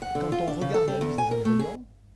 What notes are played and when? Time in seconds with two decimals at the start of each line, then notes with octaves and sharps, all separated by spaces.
0.02 F#5
0.15 D3
0.32 F4
0.48 D4
0.61 C#3
0.74 A4
0.88 G3
1.01 E2
1.18 G#5
1.31 A#4
1.45 A3
1.59 G#4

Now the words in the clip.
quand on regarde la liste des ingrédients,